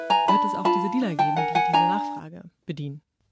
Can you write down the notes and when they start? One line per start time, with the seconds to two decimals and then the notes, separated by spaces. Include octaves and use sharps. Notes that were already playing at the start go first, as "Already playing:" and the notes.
Already playing: E4 B4
0.10 G#5 A#5
0.28 D4 A5 B5
0.65 F4 A5 B5
1.01 D4
1.19 G5 A5
1.36 A#4 F#5 G#5
1.55 F#5 G#5
1.73 D4 G#5 A#5